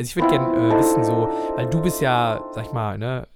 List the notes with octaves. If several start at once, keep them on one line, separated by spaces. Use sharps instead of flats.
B3 C4 E4 F4
D4 D#4 A4 C5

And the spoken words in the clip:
Also ich würde gerne äh, wissen, so, weil du bist ja, sag ich mal, ne,